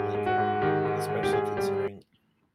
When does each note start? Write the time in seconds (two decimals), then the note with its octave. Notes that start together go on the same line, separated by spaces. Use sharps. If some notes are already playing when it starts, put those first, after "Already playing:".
Already playing: G#2 G4
0.15 G#3
0.26 F#4
0.38 G#2
0.62 D#3 G4
0.85 G#2
1.09 G#3
1.23 G4
1.33 G#2 G#4
1.57 G3 G4